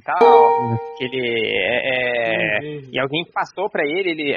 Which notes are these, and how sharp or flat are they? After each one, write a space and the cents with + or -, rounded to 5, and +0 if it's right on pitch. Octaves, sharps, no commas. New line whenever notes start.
A#4 +0 G5 +0